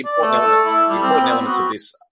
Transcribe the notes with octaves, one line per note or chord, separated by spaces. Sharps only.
D5
A3
A4
E4
G3
C4
B3
F#4